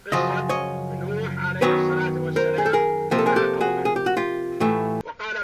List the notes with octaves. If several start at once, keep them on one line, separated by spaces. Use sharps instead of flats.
F#2 C#3 F3 D#5
C#5 D#5
F#2 D#3 F#3 B3 B4 C#5
A#4 C5
G#4
A4
G#4 A#4
C3 F3 A#3 A#4
A4
G#4 A#4
G4 A4
F#4 G#4
G#4
G4
F#4
F4 G4
A2 E3 A3